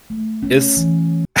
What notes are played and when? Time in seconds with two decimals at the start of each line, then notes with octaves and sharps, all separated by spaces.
0.10 A3
0.43 C#4
0.77 E3